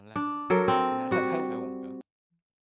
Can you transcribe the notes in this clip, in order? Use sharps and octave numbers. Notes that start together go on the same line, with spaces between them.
D4
F#3 A4 A#4
C4
G3 F#4